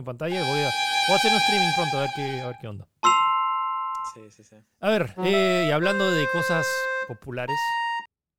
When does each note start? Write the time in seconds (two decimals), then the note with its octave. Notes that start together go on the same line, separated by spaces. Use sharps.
0.32 G5 G#5
3.03 A5 C6 E6 C7 F7
5.17 F#3
5.33 E5
5.83 C5
7.48 A#5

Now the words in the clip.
mi pantalla. Voy a, voy a hacer un streaming pronto a ver qué, a ver qué onda. Sí, sí, sí. A ver, eh, y hablando de cosas populares.